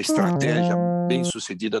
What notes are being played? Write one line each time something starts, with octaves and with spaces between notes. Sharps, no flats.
D#4
G3
F3
C#3
D#3
F3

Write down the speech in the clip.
estratégia bem sucedida